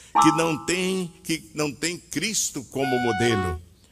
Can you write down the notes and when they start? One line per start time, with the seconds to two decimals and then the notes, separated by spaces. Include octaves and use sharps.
0.15 E4 G#5 C6 D6 E6
2.83 F#5
3.29 F#4